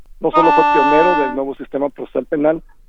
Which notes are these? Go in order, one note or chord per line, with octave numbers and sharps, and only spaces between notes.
D#4
D4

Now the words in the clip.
no solo fue pionero del nuevo sistema procesal penal,